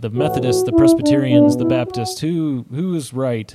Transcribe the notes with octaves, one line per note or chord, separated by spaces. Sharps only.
A2 E3 F#4
F#4
E4
D4
B2 D4
E4
F#4